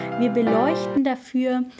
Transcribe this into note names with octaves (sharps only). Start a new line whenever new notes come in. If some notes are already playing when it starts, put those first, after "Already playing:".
Already playing: C3 E3 G3 F5
F5
A#2 G3 D5
C5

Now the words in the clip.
Wir beleuchten dafür